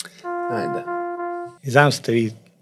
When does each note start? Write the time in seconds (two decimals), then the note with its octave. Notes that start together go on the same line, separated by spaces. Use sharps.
0.24 F4
0.86 F4
1.17 F4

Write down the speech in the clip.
Ajde. I zamislite vi,